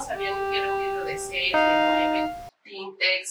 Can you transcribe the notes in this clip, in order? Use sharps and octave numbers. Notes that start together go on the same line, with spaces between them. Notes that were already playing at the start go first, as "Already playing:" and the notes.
G4
D#4 F5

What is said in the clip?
sabía ni que era un vidrio de 6, de 9, Tintex,